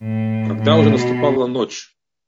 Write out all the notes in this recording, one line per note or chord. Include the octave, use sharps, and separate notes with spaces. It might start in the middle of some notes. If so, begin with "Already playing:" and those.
Already playing: A2
A2
B2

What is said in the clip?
когда уже наступала ночь,